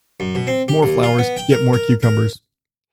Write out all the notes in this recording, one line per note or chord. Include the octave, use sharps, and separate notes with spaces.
F#2
B2
C4
G4
D#2
F4
B3
G5
A#4
A#4
A#4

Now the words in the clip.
More flowers to get more cucumbers.